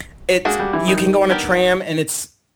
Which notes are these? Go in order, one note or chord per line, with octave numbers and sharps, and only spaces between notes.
G#3 A#3 D4 F#4 G#4
G3 G4
E3 E4
D#3 D#4
B3 D4 G4 A#4